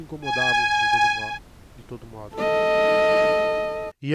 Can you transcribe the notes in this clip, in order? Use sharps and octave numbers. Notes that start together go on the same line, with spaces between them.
G#5
A4 D#5